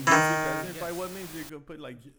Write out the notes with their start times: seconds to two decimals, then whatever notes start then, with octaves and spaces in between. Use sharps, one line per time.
0.07 E3
0.12 D#3